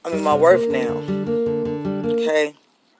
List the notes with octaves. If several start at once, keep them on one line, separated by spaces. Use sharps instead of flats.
G3
C3
A#3
D3
D3
G3
A#3
D3
D3
G3
A#3